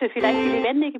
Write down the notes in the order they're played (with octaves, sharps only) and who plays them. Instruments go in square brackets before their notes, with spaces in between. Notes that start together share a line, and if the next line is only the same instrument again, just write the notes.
[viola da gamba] C4 [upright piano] G4
[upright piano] A4
G4